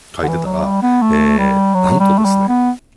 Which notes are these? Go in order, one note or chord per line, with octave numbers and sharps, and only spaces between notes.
D3
E3
F#3
G3
B3
A3
G3
F#3
G3
A3
G3
B3